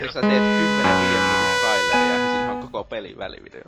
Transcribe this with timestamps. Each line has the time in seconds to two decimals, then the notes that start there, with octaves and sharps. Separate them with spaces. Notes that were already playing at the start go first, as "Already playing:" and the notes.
0.23 G#3 B4
0.84 F#2 G#5
1.92 B3 G#5 D#7